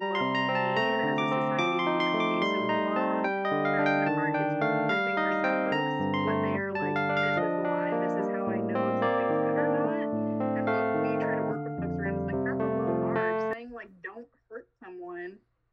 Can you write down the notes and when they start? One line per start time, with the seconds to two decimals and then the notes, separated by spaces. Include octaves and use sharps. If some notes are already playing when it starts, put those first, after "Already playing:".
Already playing: G3 A#5
0.15 C6
0.21 C3
0.35 A#5
0.49 C4
0.55 A5
0.76 A3 A#5
1.04 D3
1.18 D6
1.31 C4
1.59 F3 D6
1.79 C6
1.87 D#4
2.00 C6
2.14 A3
2.20 D6
2.42 G3 C6
2.69 D#4 A#5
2.96 C4 A5
3.24 G3 G5
3.45 D#5
3.52 D3
3.65 F5
3.79 D4
3.86 G5
4.07 D#3 A5
4.34 D4 G5
4.61 A3 F5
4.89 G3 F5
5.17 D#4 D#5
5.44 C4 G5
5.72 D3 A#5
6.00 G2
6.14 C6
6.27 A3
6.54 G3
6.75 A5
6.82 D3
6.96 F5
7.09 D4
7.17 F5
7.37 F3 D#5
7.65 D4
7.92 A#3
8.19 G3
8.47 A2
8.75 C4
9.02 A#3 D5
9.30 D#3
9.58 D4
9.84 A3
10.13 A2
10.40 C4
10.67 A3 F5
10.95 D#3
11.22 D#4
11.50 D3
11.78 F2
12.05 G3
12.33 C3
12.60 A3
12.87 F3
13.15 A3